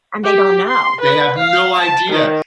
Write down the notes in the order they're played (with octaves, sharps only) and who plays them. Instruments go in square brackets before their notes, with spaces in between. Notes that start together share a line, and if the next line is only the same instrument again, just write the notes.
[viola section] G4
C6
B4
F5
A5
D#3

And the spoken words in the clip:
and they don't know. They have no idea.